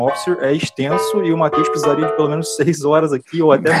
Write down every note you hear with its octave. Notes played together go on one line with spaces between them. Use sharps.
C#5 D#5 F5 G#5 C6 C#6
A4 C#5 D#5 G5 B5
F#4 A4 D#5 F#5 C#6 D#6
E4 A#4 E5 A5 C#6 E6
A4 C5 E5 F#5